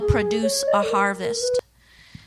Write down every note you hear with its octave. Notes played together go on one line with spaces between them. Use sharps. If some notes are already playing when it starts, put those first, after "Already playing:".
Already playing: G#4
C#5
D#5
A4
A#4
B4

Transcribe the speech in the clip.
produce a harvest